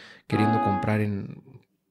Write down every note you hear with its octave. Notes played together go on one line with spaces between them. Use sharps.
B3 C#4 E4 G#4 G#5